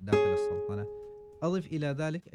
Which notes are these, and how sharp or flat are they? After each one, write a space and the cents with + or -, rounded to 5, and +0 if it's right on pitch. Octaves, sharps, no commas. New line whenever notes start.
G#4 +5 C#5 +0